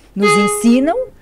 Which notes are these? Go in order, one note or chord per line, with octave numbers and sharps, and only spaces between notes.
G#4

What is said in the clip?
nos ensinam